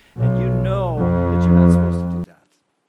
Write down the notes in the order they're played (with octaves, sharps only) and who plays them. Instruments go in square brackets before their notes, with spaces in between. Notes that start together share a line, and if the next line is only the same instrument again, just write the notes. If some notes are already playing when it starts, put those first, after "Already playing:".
[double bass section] B1
F2